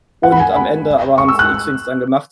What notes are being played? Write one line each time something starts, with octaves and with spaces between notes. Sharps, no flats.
F#5
B5
G#5
B5
C#6
E6
F#6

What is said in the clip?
Und am Ende aber haben es die X-Wings dann gemacht.